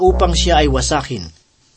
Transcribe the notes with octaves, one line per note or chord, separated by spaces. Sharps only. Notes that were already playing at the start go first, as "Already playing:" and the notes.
B1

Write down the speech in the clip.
upang siya ay wasakin.